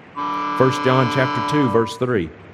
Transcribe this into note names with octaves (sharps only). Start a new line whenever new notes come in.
D3 B5 D6